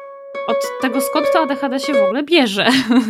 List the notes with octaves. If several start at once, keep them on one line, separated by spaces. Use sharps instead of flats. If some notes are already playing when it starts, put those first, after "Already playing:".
Already playing: C#5
C#5
C#5
B4
D5
C#5
D5
C#5
C#5
C#5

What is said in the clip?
od tego, skąd to ADHD się w ogóle bierze.